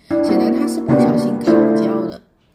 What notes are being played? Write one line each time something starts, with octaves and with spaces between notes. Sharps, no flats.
D4 E4
A#3 C4 E4 F#4
C#3 A#3 B3 D4 F#4 G4
A3 D4 E4 F4 C5